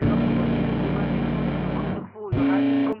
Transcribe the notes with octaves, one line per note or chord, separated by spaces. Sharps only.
A#1 F#2 A#2 D3
B2 C#4